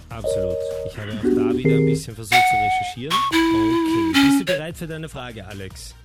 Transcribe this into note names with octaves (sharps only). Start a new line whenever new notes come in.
A#4 C#5 D#5
B3 D4 F#4 G4
D#3 C4 G4 G#4 A#4 C7
F#5
C#6
E4
C#4
C#5